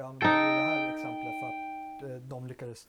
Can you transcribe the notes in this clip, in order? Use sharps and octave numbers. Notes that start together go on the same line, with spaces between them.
D#4 A4 G5